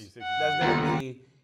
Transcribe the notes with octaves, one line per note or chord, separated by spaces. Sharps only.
F#5
G1 D#2 B3 F4 G4 A#5